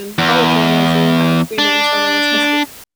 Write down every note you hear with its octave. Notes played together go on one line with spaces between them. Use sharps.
E2
D4